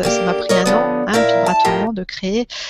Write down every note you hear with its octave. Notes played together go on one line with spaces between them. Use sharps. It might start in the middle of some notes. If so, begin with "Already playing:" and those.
D3 A#3 G4
A#4 C#5 D#5
D3 F3 B3
A#2 E4 A#4 F5
A5
F2 A2 F4 G4 A#4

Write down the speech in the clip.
Ça m'a pris un an, hein, vibratoirement, de créer.